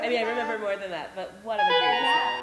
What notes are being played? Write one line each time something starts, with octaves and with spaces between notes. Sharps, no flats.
G#5
B4
F#5
A#5
A#5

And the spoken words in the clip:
I mean, I remember more than that, but one of the greatest Yeah.